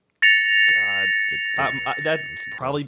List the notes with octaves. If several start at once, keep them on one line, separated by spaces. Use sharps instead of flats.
A6 A#6 C#7 F7